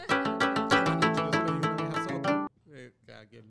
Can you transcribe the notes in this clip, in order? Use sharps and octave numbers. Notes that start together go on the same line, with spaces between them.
C#4 G4 B4 E5
A3
C#4 G4 B4 E5
A3
C#4 G4 B4 E5
E3
A3 E4
E3
A3 E4
E3
A3 E4
E3
A3 E4
C#3
G3 D4